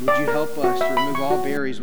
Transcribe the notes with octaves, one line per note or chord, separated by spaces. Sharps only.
D5
A#4
F#4
E5
B5
C#6
F#4